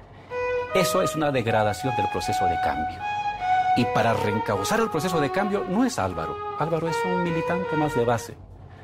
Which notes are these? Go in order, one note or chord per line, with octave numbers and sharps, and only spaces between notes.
B4
D#5
F#5
G#5
F#5
G#5
F#5
B4
A#4
G#4
F#4
G#4
A#4
B4
A#4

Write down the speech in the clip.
Eso es una degradación del proceso de cambio. Y para reencauzar el proceso de cambio no es Álvaro. Álvaro es un militante más de base.